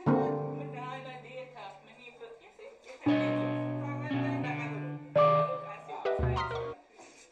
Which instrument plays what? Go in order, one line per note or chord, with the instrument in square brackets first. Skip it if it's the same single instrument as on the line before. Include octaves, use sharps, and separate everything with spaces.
[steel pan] D3 A#3 C4
[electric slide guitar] B2 C#5 D#5 [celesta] D4
[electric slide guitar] B2 C#4
D3
[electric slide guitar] D#3 G#4 F5 [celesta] D5 D6
[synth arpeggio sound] G4 B4 D#5 E5
D2 B2
A#5 C6 D#6 F6 B6
A#4 C#6